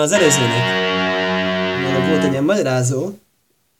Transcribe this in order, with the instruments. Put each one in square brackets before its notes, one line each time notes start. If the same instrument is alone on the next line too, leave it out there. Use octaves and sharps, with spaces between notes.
[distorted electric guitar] F#2 A#4